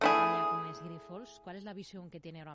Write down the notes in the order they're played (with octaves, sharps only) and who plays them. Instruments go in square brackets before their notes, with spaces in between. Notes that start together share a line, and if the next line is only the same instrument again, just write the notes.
[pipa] A3 E4 G#4